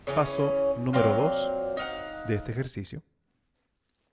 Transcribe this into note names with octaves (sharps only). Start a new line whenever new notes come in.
C#3 E3 C#4
A#2 F#3 C4 F5
D#4 F5 F#5